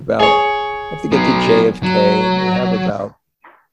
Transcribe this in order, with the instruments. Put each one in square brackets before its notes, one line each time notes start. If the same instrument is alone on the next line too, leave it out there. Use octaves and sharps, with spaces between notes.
[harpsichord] G#4 C#5
[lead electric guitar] F#3 B3
F#3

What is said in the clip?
about, have to get to JFK and they have about